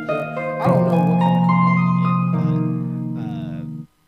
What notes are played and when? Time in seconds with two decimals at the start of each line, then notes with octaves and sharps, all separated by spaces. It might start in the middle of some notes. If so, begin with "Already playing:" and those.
Already playing: D#3 A#3 F5
0.09 D#5
0.36 C5
0.65 C3 F3 A#3
0.93 G#5
1.21 A#5
1.49 C6
1.67 C6
1.77 D#6
2.05 D#6
2.33 D#3 A#3